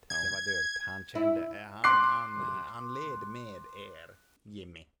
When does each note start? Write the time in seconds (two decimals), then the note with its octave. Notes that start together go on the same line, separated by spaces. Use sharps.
0.10 G#6
1.15 E4
1.84 C6 D6 F#6 C7